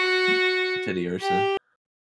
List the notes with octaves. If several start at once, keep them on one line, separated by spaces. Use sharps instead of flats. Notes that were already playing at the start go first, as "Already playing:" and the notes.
Already playing: F#4
G4